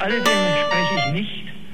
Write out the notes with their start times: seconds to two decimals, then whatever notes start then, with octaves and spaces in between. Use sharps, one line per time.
0.10 B4
0.26 D4 D5
0.71 A#5
0.97 F5